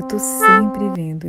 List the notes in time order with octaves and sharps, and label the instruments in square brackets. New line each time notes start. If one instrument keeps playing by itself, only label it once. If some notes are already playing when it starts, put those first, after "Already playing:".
Already playing: [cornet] C4
[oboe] A4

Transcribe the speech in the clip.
estou sempre vendo,